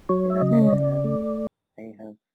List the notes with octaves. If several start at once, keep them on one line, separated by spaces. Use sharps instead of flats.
F#3 C#5
E5
C#3 D#5
C#5
C#3 D5
A3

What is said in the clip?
thì nó sẽ Ừ. hay hơn